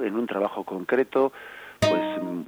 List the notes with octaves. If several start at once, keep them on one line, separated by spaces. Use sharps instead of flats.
D#4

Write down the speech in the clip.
en un trabajo concreto, pues mm,